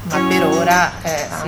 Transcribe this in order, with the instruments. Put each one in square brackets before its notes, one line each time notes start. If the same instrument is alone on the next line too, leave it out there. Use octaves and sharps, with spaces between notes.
[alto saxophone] F#3 [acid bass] C#4 [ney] E4 [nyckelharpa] C#5